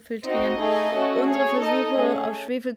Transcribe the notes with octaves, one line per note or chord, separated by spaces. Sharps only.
C4 D#4 F#4 D#5
A3 D#4 G#4
A3 C#4 F#4 A4
C#4 G#4 C#5
D#4 A4 D#5
A3 C#4 G#4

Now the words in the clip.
filtrieren. Unsere Versuche auf Schwefel